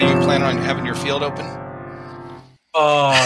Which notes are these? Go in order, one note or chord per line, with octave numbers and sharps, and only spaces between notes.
G1 C3 F3 C#5 E7